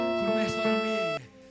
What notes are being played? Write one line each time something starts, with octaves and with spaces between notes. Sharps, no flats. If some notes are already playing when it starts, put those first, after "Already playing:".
Already playing: A#2 E5
A3
A3